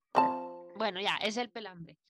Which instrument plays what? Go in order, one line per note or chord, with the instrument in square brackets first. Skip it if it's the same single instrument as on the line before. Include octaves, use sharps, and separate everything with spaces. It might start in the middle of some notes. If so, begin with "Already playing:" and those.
[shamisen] F3 C4 A5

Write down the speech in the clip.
bueno, Bueno, ya, ese es el pelambre.